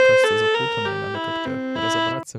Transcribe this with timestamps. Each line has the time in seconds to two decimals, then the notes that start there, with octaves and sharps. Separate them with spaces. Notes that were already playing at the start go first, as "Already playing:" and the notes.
Already playing: C5
0.24 A4
0.54 A#4
0.85 G4
1.15 E4
1.45 C4
1.76 E4